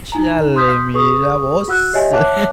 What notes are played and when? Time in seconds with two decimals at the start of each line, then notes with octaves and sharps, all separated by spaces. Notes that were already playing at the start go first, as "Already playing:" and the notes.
0.12 D#4 E4 G#5 A#5
0.56 C6 D#6 F6 G6 B6
0.94 G#4 B4 C#6 D#6
1.68 F#4 F#5 E6 F#6
1.93 G4 C#5 D#5 E5 G#5
2.11 C#5 E5 F#5 A5 D6 F#6